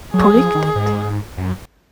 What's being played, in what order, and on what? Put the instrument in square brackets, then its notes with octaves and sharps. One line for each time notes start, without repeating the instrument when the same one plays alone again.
[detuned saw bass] F#3 [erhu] G#4
[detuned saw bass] F3
D#3
G#2
F#2